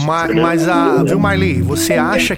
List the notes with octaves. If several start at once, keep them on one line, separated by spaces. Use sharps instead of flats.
E4
E4
C#4
E3
F#2
F#2
E4
B3